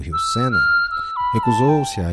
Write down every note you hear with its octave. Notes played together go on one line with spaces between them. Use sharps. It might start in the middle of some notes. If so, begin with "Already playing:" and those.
E6
F6
E6
B5
A5
G5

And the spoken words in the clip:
rio Sena, recusou-se a